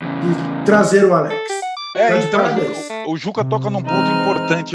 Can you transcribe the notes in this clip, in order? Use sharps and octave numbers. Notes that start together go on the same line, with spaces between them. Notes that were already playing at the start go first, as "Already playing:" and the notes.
E2 C#3
A4
G4
F#5
D6
F#4
A4
G4
D4
A3
C3
E3 G#3 C4 D#4 F6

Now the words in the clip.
de trazer o Alex. É, tá então, o, o Juca toca num ponto importante.